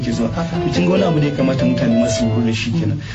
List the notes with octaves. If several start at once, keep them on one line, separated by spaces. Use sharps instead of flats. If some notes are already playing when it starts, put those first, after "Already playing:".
Already playing: E4
E3
E3 E4
E3 F4
C4 A4
A2 B4
B3 B4
F3 C5
F3 D5
B3
E5
A2
D3 F5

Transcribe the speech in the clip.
ke zuwa. To kin ga wani abu da ya kamata mutane masu lura da shi kenan.